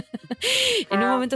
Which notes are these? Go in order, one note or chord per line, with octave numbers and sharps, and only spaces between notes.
G3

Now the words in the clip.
en un momento